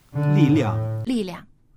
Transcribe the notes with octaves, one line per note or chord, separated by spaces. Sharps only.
D3
A2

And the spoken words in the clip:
力量。力量。